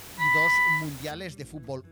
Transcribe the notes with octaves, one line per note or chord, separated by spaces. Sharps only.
B5